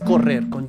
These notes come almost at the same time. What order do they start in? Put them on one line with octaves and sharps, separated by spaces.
F3 A3 A#3